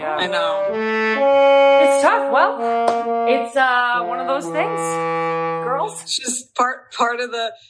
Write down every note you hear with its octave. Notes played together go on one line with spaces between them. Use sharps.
G3
A3
C#4
C#4
A#3
A#3
F3
E3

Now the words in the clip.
Yeah. i know It's tough. Well, it's uh one of those things, girls. it's just part part of the